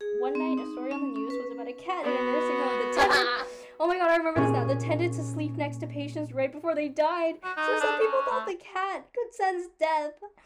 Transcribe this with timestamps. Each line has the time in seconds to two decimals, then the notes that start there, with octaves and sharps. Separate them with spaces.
0.01 G#4
0.35 C4
0.57 D#4
0.91 C#4
1.16 C#4
1.30 B4
2.03 B3 F#4
4.36 A#2 C#4 G#4
7.44 F#4
7.57 D#4
7.80 D4
8.01 C#4
8.31 A3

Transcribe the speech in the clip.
one night, a story on the news was about a cat in a nursing home that tended. oh my god, I remember this now. That tended to sleep next to patients right before they died. So some people thought the cat could sense death.